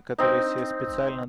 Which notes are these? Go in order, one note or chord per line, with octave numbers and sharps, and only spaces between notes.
C4 D#4